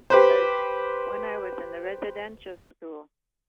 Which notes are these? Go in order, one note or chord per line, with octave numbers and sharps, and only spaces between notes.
G4 B4 C5